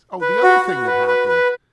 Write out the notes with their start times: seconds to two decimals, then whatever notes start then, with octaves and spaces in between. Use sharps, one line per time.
0.21 B4
0.43 F#4
0.65 F#4
0.87 B4
1.07 B4
1.28 B4